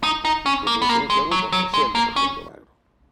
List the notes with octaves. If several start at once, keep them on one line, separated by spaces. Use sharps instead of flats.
D#4
D#4
C#4
A#3
B3
A#3
G#3
F#3
F#3
G#3
A#3
C#4